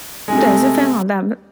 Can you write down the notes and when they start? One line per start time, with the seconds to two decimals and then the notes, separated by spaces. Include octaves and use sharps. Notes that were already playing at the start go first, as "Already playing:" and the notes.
0.28 G#3
0.32 C3
0.37 A3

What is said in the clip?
对，是非常大的。